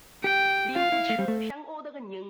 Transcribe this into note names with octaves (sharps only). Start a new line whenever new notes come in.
G4 G5
F4 F5
E4
A3
G3
A3